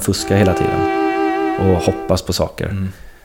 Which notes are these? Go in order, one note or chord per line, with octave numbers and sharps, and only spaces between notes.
E4 G4